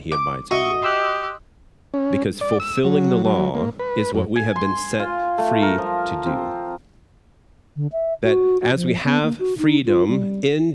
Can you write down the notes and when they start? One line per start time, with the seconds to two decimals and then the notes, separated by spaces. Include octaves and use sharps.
0.12 D6
0.51 F#4 D#5 E5 C#6
0.82 G4 C6 E6 F#6
1.94 C#4
2.41 D5
2.60 E6
2.85 F#3
3.25 F#3
3.55 A#3
3.79 B4
4.15 F#2
4.36 G#5
4.56 C6
4.99 F4
5.38 A3
5.62 A#4
5.78 F3
6.26 C4
7.76 D3
7.92 E5
8.24 F#4
8.61 F#4
8.75 F3
9.04 B3
9.23 A#3
9.39 F#4
9.58 D#4
9.86 F4
10.08 G3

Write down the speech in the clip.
He abides in you. Because fulfilling the law is what we have been set free to do. That as we have freedom in